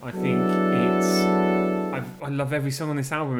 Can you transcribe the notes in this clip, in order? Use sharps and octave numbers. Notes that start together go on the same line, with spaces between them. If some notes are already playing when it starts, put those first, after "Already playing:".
F#3 G#3 B3 D4 E4 A4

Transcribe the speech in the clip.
I think it's. I've, I love every song on this album.